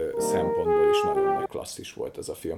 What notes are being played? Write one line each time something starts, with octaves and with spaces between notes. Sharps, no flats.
C2 C3 D#3 G3 A#3 A#4
G#4
F2 G4